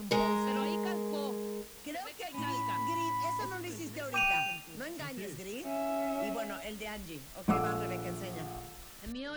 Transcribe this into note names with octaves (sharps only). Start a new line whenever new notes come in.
G#3 A#4
A2 C#4 B5
G5 D6 D#7 F7
C#4 E5
A#1 A3 F#5 D6 E6